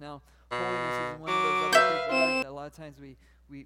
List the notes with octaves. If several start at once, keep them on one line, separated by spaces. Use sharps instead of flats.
B2
F#3 D6
B4 E5 F5 G6
C4 F4 E7